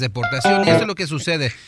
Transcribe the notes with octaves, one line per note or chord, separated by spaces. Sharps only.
F5
G3 F#5
A#2 E3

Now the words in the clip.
deportación. Y eso es lo que sucede.